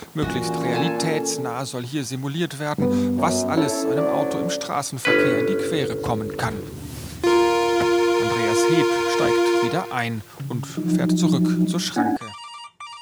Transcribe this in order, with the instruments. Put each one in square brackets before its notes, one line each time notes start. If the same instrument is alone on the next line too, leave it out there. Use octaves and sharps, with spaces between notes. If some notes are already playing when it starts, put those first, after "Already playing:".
[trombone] A#2 [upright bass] E3 [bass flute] C#4 [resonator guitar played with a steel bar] F#4 D#5
[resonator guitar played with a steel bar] A4 G#5
[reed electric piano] G2 B3
[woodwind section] F#2
[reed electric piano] C#4 E4 C#5 [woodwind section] A4
[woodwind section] D2 F#3 D5
[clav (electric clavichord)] G1 C#4 B4
[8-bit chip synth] F4 A#4
[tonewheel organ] C#3
F3 F#3 D#4
A#3 C#4 D4 E4 F#5 G#5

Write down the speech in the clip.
Möglichst realitätsnah soll hier simuliert werden, was alles einem Auto im Straßenverkehr in die Quere kommen kann. Andreas Heb steigt wieder ein und fährt zurück zur Schranke.